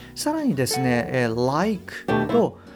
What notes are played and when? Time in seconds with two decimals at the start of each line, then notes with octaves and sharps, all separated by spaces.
0.71 A4 F#5
2.08 D#2 B2 A3 D4 G4
2.29 B1 G#3 A3 E4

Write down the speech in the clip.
さらにですね、え like と